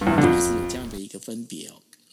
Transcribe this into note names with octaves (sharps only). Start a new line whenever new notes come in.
G2
E2
G2
D3
F2